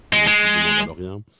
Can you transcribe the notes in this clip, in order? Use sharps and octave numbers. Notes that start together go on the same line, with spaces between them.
G#3
G#3